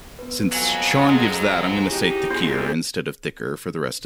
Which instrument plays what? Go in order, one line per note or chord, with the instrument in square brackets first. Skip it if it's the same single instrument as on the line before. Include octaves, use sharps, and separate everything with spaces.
[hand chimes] B3 B4
[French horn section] F2 [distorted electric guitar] F#3 [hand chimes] F5 G#5 E6
[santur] G#3 [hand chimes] F#5 A#5
[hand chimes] C4 E4 [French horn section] D#4 G4
[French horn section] D2 A#2 [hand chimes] B3 F4 G#4 [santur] C5